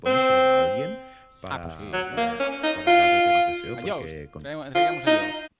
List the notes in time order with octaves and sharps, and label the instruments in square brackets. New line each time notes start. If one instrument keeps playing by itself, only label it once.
[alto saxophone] C4
F#3
A#3
C#4
D#4
F4
F4
D#4